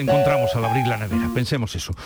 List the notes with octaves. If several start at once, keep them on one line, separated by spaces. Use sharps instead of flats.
C#5 E5 F#5 A5
G5 G#5
A#3 F4